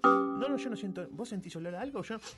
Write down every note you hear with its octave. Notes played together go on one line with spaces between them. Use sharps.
C#4 G4 B4 G5 D6 D#6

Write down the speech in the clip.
que- no, no, yo no siento. ¿Vos sentís olor a algo? Yo